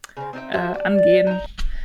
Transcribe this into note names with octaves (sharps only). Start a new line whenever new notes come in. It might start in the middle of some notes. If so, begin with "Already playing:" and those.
C#3 C4
C4 D#4 G#4 E5
F#4 A4 C5 E5
D5
D#4 A#5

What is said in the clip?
äh, angehen,